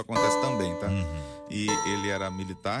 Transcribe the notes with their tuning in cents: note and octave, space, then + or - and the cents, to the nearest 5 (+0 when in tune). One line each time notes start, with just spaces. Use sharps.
D4 +0 B4 +25
A4 +20 B5 -45